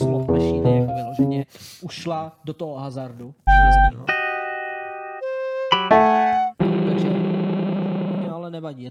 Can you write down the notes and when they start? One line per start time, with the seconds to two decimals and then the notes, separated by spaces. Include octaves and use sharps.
0.01 C3
0.28 E2
0.64 B2
0.88 F5
1.19 C#3
3.47 G1 G5
4.09 F#4 G4 D#5
5.20 C5
5.72 F#3 G4 B5
5.91 A3 F#5 G#5
6.60 E3 F3 G3